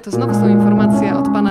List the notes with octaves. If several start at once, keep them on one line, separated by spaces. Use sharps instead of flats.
A#2
G#3
A#2
G#3
C2
C#4
C#4
G#3